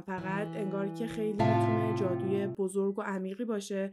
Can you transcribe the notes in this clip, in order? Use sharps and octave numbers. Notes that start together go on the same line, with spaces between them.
E3
A2 C3 F4 E5 F5 A5